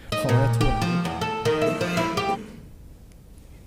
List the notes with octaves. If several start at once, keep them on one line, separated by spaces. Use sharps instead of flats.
D#4
A#2
G4
F3
E2
A4
D#3
E4
F3
E4
G4